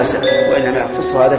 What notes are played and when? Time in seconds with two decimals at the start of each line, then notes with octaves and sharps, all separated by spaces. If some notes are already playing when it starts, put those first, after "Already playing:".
0.23 B3 C5 C#5 B6
0.86 F#4